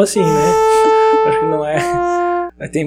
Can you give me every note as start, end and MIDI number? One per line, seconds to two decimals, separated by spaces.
0.17 1.65 69
1.74 2.47 65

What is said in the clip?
assim, né? Acho que não é. Tem